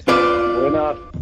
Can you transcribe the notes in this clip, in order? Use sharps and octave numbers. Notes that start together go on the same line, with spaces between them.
F4 B4 D5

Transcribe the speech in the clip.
Buenas